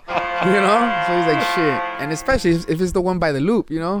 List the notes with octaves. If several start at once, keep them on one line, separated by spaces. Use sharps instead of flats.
A2 F3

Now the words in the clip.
you know? So he's like, shit. And especially if it's the one by the loop, you know?